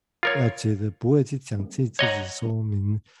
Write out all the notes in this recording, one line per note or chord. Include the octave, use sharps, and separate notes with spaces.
F4 A#4 C#5
C#5 D#5 F#5 A#5